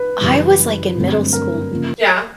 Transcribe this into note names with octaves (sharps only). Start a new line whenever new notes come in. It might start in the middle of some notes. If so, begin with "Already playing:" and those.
Already playing: B4
F#2 C#3 E3 G3
G2 D3 F#3 A3 C4
A#4
C#3 F3 A#3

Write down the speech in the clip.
I was like in middle school. Yeah.